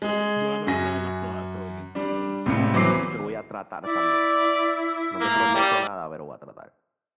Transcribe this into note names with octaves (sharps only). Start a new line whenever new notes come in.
G#3 G#4
F#2 F#4 G#5 A#6
G3 D4
C#2 A2 C3 G3 C#7
E3 F#3 B3 C5 D6 C7
E4 D5
A#3
G3